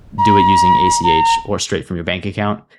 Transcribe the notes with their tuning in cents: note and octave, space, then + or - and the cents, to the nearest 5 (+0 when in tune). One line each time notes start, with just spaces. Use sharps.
A#5 +40
A#5 -25